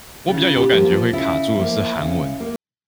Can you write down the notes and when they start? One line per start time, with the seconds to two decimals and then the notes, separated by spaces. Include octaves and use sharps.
0.28 C#3 F4
0.57 G4
0.72 F3 A#3
0.84 F4
1.13 C#3 E4
1.56 F3 A#3
1.98 C#3
2.40 A#3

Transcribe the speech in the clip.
我比较有感觉会卡住的是韩文。